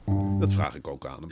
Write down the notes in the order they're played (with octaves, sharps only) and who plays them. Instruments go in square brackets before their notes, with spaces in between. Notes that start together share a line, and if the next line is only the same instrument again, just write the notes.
[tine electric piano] G2